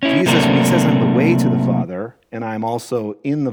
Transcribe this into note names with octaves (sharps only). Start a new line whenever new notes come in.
C#4 E4
C3 F#3 A3 A#3 C4 D4